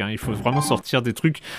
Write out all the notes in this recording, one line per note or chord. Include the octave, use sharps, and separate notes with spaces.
C#2 B2 G3
D3 G5 C6
F#3 D4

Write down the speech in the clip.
Hein. il faut vraiment sortir des trucs